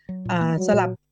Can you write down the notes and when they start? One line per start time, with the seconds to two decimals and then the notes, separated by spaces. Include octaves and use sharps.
0.09 F#3
0.25 A#2
0.41 A#3
0.57 F#3 G3
0.73 A#2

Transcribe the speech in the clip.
อ่าสลับ